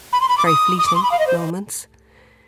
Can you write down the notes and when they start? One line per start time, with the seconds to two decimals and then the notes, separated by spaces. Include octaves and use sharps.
0.13 B5
0.21 C6
0.29 B5
0.38 D6
0.46 D#6
0.78 D#6
0.87 D6
0.95 C6
1.03 B5
1.12 F5
1.19 D#5
1.27 C5